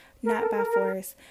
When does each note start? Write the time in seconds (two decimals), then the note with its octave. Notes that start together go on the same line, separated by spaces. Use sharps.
0.25 A#4
0.41 A4
0.56 A#4
0.72 A#4